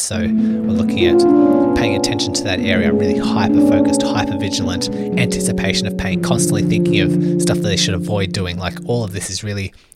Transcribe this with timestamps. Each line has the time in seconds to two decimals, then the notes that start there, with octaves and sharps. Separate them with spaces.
0.14 A3
0.26 A3
0.38 B3
0.50 B3
0.64 A3
0.75 B3
0.88 C#4
1.00 F4
1.13 F4
1.26 D4
1.39 C#4
1.50 B3
1.64 B3
2.58 B3
2.63 A3
2.76 G#3
2.87 C#4
3.01 B3
3.13 G#3
3.25 A3
3.38 B3
3.49 D4
3.58 C#4
3.66 B3
3.75 C#4
4.62 B3
4.87 G#3
5.12 F#3
6.11 F3
6.37 D3
6.62 F3
6.87 D3
7.05 D3
7.11 F3